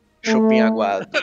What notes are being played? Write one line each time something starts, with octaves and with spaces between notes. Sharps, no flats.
A3